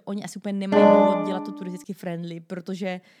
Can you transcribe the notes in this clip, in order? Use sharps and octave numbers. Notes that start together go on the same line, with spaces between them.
G#3 D4